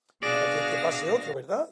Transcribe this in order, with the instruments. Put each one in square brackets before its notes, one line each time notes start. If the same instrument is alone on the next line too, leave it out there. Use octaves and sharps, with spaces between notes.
[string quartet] B2 F5 A#6 [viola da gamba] D4 F#4 [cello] G#4 [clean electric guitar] D5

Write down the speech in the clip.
para que te pase otro, ¿verdad?